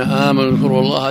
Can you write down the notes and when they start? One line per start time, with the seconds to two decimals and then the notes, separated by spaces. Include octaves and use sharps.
0.03 D#3 G#3 C4
0.51 D#3 G#3 C4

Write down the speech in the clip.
آمنوا اذكروا الله